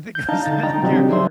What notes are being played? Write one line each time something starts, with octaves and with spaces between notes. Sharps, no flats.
G6
D4 D#4 F5 A5 A#5
D3 A6
D#4 G5 A#5
C#3 F#3 C4 D4 D#4 G4
G#4 C5 D5 E5 C6